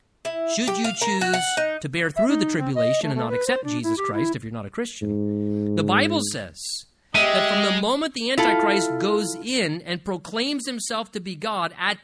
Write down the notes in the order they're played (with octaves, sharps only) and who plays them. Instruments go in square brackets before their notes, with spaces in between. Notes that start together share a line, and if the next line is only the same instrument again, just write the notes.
[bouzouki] E4
G4
F5
A#4
F#4
F#5
D#4
[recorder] E5
D#4
C4
D#5
A3
A3
B4
C5
D4
E4
G4
E4
[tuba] G#2
[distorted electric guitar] G#3 [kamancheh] G4 D#5 [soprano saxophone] E5 [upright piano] D#7
[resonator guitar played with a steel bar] E4 F4 A4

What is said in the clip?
should you choose to bear through the tribulation and not accept Jesus Christ if you're not a Christian, The Bible says that from the moment the Antichrist goes in and proclaims himself to be God, at